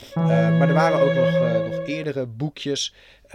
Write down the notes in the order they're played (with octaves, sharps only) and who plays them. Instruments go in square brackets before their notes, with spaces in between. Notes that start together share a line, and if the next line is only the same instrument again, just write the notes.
[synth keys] E3 [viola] C#5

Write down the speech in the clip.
maar er waren ook nog, nog eerdere boekjes.